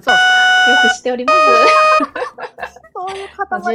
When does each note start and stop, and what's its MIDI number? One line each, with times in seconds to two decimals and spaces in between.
0.08 0.91 78
1.28 1.98 75